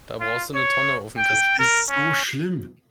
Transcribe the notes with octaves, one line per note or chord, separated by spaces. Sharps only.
F4
C#5
G5
A#4
C#4